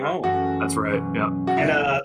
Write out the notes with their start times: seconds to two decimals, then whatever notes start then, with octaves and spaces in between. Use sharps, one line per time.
0.23 F#2 E3 A3 C#4 F#4 G#4
0.91 B1 B2 F#3 C#4
1.47 F#4
1.57 E1 D2 C#3 G#3 B3 E4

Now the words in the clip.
popular. home. That's right. Yeah. And uh,